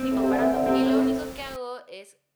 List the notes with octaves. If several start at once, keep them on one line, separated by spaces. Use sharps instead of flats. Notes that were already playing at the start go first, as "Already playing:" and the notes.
Already playing: C4
A2
C3
D3
E3
D3
C3 C4
A2
A2